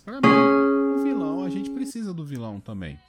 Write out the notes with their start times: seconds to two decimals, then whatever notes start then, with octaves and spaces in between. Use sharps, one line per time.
0.23 C#4 G#4